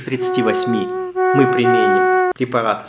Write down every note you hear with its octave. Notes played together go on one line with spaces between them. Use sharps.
F#4
F#4
F#4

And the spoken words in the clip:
38, мы применим препараты,